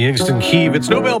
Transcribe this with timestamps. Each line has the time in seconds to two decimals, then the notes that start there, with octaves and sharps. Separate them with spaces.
0.20 F#3
0.43 C#4 E4
0.65 B2
0.88 F#3 A3 E4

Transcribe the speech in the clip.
Yingst Kiev. It's Nobel